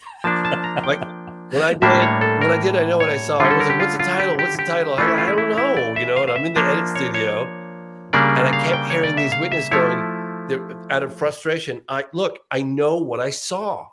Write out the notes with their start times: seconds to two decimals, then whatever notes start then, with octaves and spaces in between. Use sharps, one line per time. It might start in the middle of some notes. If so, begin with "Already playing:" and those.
0.24 F3 A#3 D4 A5
0.45 A5
0.64 A#5
0.84 G5
1.82 A2 G3 A#3 D4 E5
2.02 C#5
2.21 A4
2.41 A#4
3.00 C#5
3.40 D3 G3 C#4 F4
3.51 A4
3.60 A#4
3.70 G4
3.80 F4
3.99 F4
4.20 G4
4.39 G4
4.59 G4
4.98 E3 A3 C#4 F4
5.07 E4
5.18 F4
5.28 E4
5.38 E4
5.58 E4
5.77 D5
5.96 E5
6.16 F5
6.27 F5
6.36 E5
6.56 F3 A#3 D4
6.96 C#5
7.14 C#5
8.13 C#3 G3 A#3 D4 D5
8.53 F5
8.73 G5
8.90 C#5
9.03 D5
9.17 E5
9.32 F5
9.52 E5
9.71 F3 A3 E4 C#5